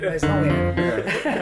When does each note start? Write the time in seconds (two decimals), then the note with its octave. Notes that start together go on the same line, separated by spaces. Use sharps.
0.23 F#2 D3 D#3
0.49 F2 F3
0.77 F3